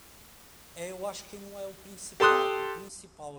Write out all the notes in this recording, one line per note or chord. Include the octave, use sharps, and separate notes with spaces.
G4 A4 A5 C6 D#6 F#6